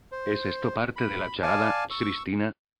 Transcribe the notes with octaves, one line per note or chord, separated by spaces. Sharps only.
C5
B5
D5 F5 G#5 A5
C#6 E6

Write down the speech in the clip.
¿Es esto parte de la charada, Cristina?